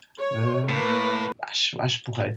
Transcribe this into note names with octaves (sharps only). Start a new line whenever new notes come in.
C#5
A2 A#3 B4